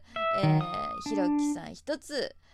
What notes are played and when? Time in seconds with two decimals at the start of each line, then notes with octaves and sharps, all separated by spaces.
0.16 E5
0.43 D#3
0.61 D#6
1.06 D4